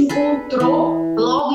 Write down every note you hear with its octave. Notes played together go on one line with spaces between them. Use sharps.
G#4 A4 B4
E3